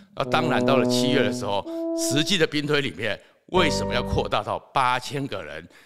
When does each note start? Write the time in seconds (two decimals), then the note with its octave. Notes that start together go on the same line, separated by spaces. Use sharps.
0.24 B2
1.66 E4
3.56 G1 G3 B4 D5 A#5